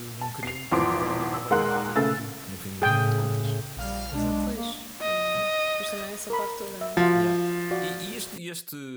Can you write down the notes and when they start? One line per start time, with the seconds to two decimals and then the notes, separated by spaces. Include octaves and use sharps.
0.21 A5
0.43 C7 F7
0.71 G#1 E2 F3 C6 D6 D7
1.34 E6
1.50 D#2 G#3 A#4 F#5 C6 F#6
1.96 C#3 A3 G#5 E6 A6
2.82 A2 C#3 G#4 G5
3.77 A#1 G3 F5 F6
4.13 B1 G#3 D4
4.57 A#3
5.02 D#5
6.30 A#4 B5
6.81 E5
6.97 F3 F4 F#4
7.71 F#4 D5 F5